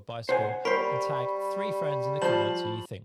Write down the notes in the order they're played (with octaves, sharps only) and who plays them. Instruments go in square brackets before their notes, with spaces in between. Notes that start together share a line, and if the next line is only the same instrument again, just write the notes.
[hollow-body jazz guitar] C5 F#5 G#5
[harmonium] G3 [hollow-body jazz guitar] A#4 C5 [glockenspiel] B5 C#6 B6
[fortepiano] F3 C5 A5 [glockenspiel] F#7